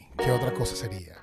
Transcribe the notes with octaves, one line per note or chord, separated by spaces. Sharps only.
F#3 F#4 A#4
F#3
C#4